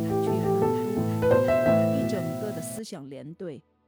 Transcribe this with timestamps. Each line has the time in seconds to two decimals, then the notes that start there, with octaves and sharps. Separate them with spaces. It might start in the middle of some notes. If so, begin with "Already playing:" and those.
Already playing: A2 E3
0.10 G4
0.26 A2 E3 A4
0.44 G4
0.61 B2 A4
0.96 A2 E3
1.22 B4
1.31 B2 C5
1.48 E5
1.66 A2 E3 E5
2.00 B2